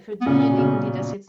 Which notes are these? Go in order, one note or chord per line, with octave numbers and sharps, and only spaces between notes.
B3
A#2 C#3 C#4
B2
C#3